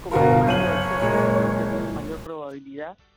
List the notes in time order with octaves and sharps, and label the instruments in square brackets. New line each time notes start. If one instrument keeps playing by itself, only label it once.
[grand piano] G1 C6 [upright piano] B2 F#4 A#4 [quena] F5
[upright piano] F#1 F#7 [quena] C#5 [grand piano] G6 D#7
[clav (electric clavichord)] A#2 G#3